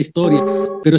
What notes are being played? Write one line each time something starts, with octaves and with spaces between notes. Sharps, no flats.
G#3 G4 C#5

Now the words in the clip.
historia pero